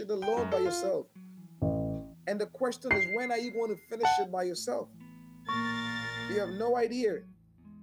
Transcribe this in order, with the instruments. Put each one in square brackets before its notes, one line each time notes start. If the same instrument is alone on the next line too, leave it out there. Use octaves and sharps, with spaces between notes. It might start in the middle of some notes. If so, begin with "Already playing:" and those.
[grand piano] G5
F#2
A4
F4
[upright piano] A1
[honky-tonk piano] C7
[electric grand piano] F#5 A5
[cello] A#2 A#3 [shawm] A#4 [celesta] C#6 [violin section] A6